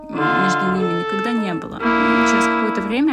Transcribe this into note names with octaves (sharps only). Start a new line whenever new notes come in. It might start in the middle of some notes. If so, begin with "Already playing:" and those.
D3 F4
A4
A#3 E4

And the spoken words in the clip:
между ними никогда не было. И через какое-то время